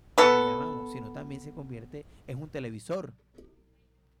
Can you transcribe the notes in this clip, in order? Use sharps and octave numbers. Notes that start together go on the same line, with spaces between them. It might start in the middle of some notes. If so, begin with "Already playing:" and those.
B3 A4